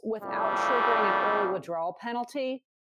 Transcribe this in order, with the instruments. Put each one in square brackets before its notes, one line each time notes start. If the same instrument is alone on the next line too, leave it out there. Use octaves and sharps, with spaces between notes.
[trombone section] C2 F2 A#2 C#3 G3 A3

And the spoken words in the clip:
without triggering an early withdrawal penalty